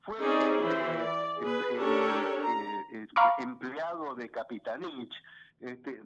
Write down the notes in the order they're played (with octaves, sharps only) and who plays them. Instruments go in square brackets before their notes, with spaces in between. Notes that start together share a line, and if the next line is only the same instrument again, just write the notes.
[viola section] C4 C#4 D#4 G#4 C5 D5
E3 E4 C5
D5
G#4 B4
C#4 D4 G4 A4 A#4 C#5
A#5
[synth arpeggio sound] F5 A#5 B5 C#6 D6